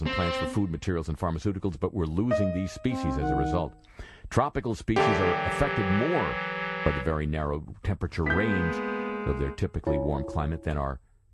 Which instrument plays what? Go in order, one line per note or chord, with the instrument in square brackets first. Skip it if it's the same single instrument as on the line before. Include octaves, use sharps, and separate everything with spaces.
[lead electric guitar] C4
[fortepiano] D#5
[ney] C4
[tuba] D#3 [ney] F#5
[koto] D3 A3 A#3 [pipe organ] E3 F#3 [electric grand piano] G4
[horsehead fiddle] G#3 A#3 [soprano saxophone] B3 [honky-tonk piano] G6 B6
[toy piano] D4 E4 F4 C#5 F5 G#5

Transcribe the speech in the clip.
and plants for food, materials, and pharmaceuticals, but we're losing these species as a result. Tropical species are affected more by the very narrow temperature range of their typically warm climate than are